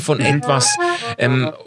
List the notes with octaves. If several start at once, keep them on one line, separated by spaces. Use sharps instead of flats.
G#5
B3
G#5
F4
A#3
C#3
D#3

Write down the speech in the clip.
von mhm. etwas ähm,